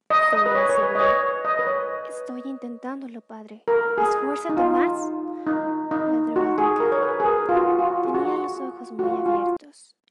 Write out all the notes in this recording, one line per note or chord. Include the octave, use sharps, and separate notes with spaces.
D#5
D#5
B4
C#5
C#5
B4
D#5
C#5
D#5
B4
C#5
A#4
G#4
D#4
F4
D#4
D#4
F#4
G#4
A#4
C#5
B4
G#4
A#4
F4
F#4
F4
F#4
G#4
F#4
F#4
F4
F4